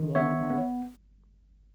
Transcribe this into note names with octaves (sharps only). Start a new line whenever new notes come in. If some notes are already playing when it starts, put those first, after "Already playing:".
Already playing: D#3
B3 C#5 E5
B3